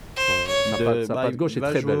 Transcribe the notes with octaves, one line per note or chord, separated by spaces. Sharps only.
C5
C#5